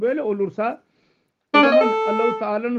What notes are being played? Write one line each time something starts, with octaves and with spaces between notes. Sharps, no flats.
D4
C#4
D#5
A4